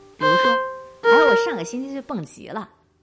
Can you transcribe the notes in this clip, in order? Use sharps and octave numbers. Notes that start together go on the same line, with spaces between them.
C5
A#4